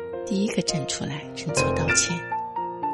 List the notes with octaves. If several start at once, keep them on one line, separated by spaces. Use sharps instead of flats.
F1 C5 D#7
F6 A6 D7 E7